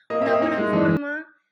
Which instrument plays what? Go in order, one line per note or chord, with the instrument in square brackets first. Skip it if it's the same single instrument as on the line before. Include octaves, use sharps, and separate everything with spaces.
[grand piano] A#3 D#5
E5
A#3 D#5
D#4
G#3
E3